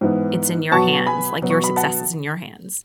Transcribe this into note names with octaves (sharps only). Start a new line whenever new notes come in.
G#2 E3 B3
B2 F#3 B3 A5 C#6
G#5 B5
B2 F#3 B3
C#6
B5
F#5 A5